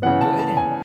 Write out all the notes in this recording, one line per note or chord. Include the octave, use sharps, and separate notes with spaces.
C#3 E3 B3 F#5
A5
A5
G#5